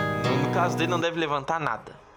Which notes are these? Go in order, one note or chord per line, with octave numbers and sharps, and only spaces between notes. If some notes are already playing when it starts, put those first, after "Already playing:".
Already playing: G#2 D#3 G3 G#4
B2 F#3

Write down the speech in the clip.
no, no caso dele não deve levantar nada.